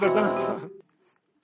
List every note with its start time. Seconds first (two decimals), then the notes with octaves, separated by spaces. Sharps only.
0.02 E2 B2 G#3 C4 E4 F#4
0.37 G4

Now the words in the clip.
persona...